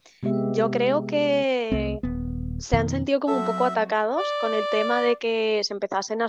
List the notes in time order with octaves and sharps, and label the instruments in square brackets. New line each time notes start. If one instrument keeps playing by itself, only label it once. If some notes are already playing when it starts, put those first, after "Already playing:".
[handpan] C3 G#3 B3 G4 E5
[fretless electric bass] C2 A3 C4
D#1 B3
F2 B2 D#3 B3
[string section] F#3 C4 F#4 [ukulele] A4 [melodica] E5
[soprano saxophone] D5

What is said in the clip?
Yo creo que se han sentido como un poco atacados con el tema de que se empezasen a